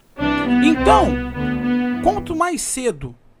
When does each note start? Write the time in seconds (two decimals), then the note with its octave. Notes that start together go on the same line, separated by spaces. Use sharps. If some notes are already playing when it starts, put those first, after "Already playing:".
0.19 C2 C3 E3 D4
0.48 B3
0.77 C2 B2 C4
1.05 B3
1.34 D2 D3 B3
1.63 B3
1.92 G2 E3